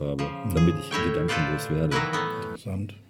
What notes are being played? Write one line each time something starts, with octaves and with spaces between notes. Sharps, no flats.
C#3 F3
G#4
A2 E4 C#5 G5
F4 A4 B4 C5 D5 F5
D#3 E3 F#3 A#3 E4 B4
A2 A3 B3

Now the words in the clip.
habe, mhm. damit ich gedankenlos werde. Interessant.